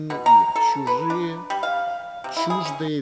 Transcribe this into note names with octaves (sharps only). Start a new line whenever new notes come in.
B2
A#5
A4
B4
D4
G3
F5
C3
E4
G#4
C#4